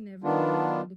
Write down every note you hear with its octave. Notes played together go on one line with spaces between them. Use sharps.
D#3 B3 D4 F4